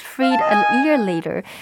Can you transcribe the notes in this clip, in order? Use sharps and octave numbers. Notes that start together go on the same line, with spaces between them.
F5
A5
D#5
G#5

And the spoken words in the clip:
freed a year later